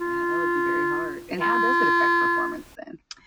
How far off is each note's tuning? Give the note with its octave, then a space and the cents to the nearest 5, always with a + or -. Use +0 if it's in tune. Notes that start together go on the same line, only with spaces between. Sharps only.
F4 -15
F4 -30